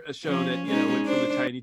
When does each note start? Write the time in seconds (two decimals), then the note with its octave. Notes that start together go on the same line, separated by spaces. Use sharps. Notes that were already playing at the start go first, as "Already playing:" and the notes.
0.24 F3 C#4
0.67 G#3 C#4 D#4
1.06 D4 C5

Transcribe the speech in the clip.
a show that you know went from the tiny